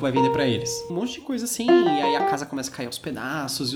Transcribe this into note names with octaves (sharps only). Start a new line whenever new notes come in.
A#4
F4
G4
A#4
G4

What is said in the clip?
vai vender pra eles. Um monte de coisa assim, e aí a casa começa a cair aos pedaços e